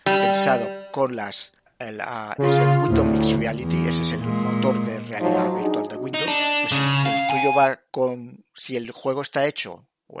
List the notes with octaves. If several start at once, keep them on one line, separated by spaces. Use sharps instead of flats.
G3
C#3 F4
D2 A2
E2
A#2 G#3
F3 F#3 D#4
D4 D#4 F#4 G#4
D#4
D4
C#3
F5
G#5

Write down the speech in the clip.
pensado con las ah, es el Windows Mixed Reality, ese es el motor de realidad virtual de Windows, pues si el tuyo va con, si el juego está hecho o